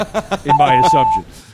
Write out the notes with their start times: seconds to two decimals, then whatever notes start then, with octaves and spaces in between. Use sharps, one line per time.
0.49 A5
0.59 F#5
0.68 A5